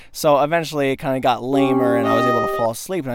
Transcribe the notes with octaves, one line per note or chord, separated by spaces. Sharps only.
C#4 G4
D#5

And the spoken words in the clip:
So eventually it kind of got lamer and I was able to fall asleep and